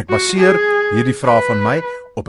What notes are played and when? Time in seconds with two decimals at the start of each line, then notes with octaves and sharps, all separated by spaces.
0.09 F#4
0.38 G#4
1.25 B4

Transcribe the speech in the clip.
ek baseer hierdie vraag van my op